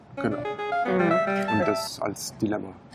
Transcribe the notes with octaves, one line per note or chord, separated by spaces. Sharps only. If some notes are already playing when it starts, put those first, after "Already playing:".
C#4
D4
G#4
G#4
F5
B3
G3
E5
G3
A5
E5